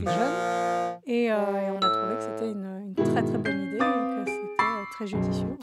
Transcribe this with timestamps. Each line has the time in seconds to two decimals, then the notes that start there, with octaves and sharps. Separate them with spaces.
0.07 A#2 F3
1.35 G3
1.82 A2 E6
2.97 G#2 B2 D#3 G#3 E4
3.45 C#4 G6 C7
3.79 C4 B4 F5 D6 D#6 A6
4.26 G#4 D7
4.59 B5 C#6 D6 E6 A6 C7
5.13 F#1 B1